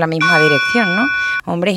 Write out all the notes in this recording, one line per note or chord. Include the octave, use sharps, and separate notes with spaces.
C#6 F#6 D7